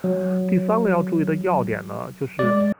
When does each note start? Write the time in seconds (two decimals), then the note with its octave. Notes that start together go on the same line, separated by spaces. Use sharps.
0.04 F#3
2.39 G#3 D5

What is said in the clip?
第三个要注意的要点呢，就是